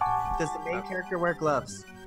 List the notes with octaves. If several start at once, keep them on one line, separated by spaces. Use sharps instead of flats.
F#5 G#5 A5 C#6 D6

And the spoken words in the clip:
Does the main Okay. character wear gloves?